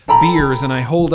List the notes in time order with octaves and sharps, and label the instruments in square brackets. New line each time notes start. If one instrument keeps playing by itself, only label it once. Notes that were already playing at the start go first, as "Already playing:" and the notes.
[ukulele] A4 G5 A#5 B5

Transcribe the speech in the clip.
beers and I hold